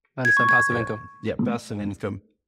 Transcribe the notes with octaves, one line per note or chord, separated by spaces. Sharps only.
G#6
C#6
G#6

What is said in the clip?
I understand passive income. Yeah, passive income.